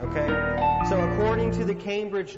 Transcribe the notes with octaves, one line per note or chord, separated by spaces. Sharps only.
D#1 E4
G3 B3 D#4 A#4 A#5
F#5 A5
A#1 F3 D4 D#6
E2 D5